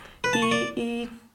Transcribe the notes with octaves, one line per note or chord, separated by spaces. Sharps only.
B4
A5
C#6
D5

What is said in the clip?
I, I